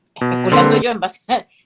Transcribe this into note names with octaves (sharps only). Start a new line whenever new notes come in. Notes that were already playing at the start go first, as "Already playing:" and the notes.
B2
D3 A#3 C4 B4 C6